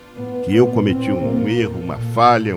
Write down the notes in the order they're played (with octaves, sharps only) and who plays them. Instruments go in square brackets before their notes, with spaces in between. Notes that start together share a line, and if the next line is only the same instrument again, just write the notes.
[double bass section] A2 B3
A#2 B3
A2 C4
A#2 A#3
A2
A#2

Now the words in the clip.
que eu cometi um erro, uma falha,